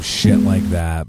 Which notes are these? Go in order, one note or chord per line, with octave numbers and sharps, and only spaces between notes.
G#3 B3